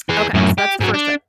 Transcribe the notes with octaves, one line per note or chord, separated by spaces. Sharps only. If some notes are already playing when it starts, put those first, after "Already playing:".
E3 G#4
F#2 A2
G4
G#2 F#3
D4